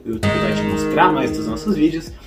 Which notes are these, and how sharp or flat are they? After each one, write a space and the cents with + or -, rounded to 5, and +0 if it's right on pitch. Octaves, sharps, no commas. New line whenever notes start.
D#3 +0 G#3 +0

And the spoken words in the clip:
O YouTube vai te mostrar mais dos nossos vídeos